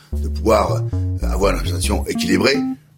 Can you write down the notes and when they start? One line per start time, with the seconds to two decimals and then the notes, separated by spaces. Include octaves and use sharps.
0.12 D2
0.69 A#2
0.92 F#2
1.22 A#1
1.42 F#1
1.66 F#2
1.84 C#2
2.15 A#3
2.54 C4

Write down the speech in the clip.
de pouvoir euh, avoir une représentation équilibrée.